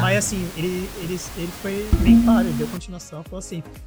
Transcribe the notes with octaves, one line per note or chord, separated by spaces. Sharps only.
E4
F#3
A#3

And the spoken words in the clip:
Mas assim, ele, ele, ele foi bem claro, ele deu continuação, falou assim: